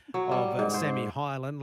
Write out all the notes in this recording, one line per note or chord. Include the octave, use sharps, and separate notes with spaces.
F#3
G3
G#2
C5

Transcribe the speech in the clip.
of uh, Sammy Highland.